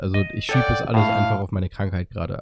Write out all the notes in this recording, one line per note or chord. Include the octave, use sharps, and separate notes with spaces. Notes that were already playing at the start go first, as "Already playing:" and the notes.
D#5
A4 C#5 D5 F#5 G5
A2 F5